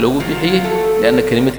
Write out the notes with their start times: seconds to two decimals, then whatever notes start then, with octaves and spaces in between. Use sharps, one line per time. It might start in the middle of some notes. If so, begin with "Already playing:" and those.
0.20 F3 F#3 F4
0.49 F#3
0.64 A3 A4
0.78 F#3
1.07 A#2
1.36 A#2